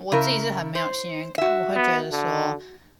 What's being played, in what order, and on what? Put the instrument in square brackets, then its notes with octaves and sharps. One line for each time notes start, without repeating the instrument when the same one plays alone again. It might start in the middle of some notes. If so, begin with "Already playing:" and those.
[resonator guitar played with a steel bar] C#3 E4 A#4
C5
F#4 E5
[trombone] B3
D3